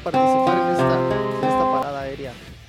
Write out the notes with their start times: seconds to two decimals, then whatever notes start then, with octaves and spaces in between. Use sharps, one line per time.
0.14 C4
0.47 F3
0.79 C3
1.11 G#3
1.43 C4